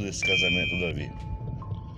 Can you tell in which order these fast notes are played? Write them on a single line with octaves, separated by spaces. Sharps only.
D7 G7 D#7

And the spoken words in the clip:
desse casamento, Davi.